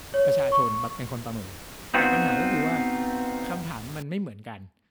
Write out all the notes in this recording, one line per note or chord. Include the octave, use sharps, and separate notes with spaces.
C#5
C#6
B3 C4 D#4 F4 F#4